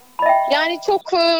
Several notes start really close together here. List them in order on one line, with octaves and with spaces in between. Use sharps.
B5 D#5 E5 G5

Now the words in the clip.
Yani çok e,